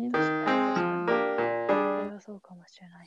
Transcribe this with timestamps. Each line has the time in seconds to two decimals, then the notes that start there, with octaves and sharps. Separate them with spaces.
0.14 D#3
0.46 G#3 C4
0.76 F3
1.08 A#3 D4 G4
1.38 A#2
1.69 G3 D4 G#4